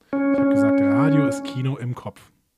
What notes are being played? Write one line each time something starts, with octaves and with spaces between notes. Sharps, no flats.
C#4
C#4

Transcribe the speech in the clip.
Ich habe gesagt, Radio ist Kino im Kopf.